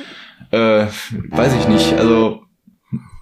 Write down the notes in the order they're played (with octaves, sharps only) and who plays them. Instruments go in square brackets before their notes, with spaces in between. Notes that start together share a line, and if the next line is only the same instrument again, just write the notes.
[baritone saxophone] D#2 [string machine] E4 B4 D5